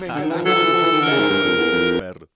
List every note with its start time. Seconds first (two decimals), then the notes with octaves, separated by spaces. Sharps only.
0.15 D3
0.23 D#3
0.30 E3
0.37 F3
0.45 F#3 A4
0.55 F3
0.64 E3
0.73 F3
0.83 E3
0.92 D#3
1.01 D3 A#4
1.11 C#3
1.19 G#2
1.29 G2
1.43 F2
1.57 E2
1.72 F2